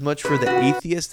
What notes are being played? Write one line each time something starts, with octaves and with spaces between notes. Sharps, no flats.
B4
F#4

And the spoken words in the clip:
much for the atheist